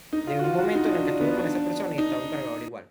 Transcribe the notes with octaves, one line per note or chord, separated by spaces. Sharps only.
D#4
F4
F#4
F4
F#4
D#4
D#4
D4
D4
B3
D4
D#4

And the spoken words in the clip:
de un momento en el que estuve con esa persona y estaba un cargador igual.